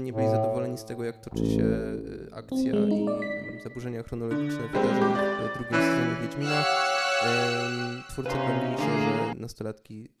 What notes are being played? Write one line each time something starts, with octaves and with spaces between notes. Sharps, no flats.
A2
A1
C4
G#3
D#4
D5
B6
D3
G3 G#3 C4
G4 D6
D5 A6
E3 C#4
G4 C#5 F5 F#5 E6 F#6
C3 C#4 D#4 B4 F5 C6
D3 E3 A3 A#3 G#4